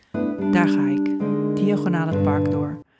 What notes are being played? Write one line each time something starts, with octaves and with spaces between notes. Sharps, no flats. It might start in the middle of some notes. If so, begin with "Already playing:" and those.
A3 B3 D4 E4 B4
G3 D4
D3 G#3 A#3 D#4
G2 A#2 D3 D4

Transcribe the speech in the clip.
Daar ga ik, diagonaal het park door,